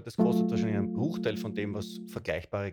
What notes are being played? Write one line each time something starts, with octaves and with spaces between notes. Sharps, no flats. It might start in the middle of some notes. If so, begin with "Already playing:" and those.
F#3 A3 F4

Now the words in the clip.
das kostet wahrscheinlich einen Bruchteil von dem, was vergleichbare